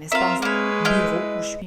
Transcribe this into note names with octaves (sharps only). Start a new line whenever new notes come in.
C4 F4 A#4 E5 F5
G#3 A#3 B4 C#5
E4 D#5 F6 G6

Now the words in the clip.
espace bureau où je suis